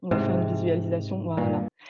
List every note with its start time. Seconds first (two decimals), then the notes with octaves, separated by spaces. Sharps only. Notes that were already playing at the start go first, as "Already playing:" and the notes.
0.11 G#2 C3
1.37 G2 A#2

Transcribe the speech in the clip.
On va faire une visualisation, voilà.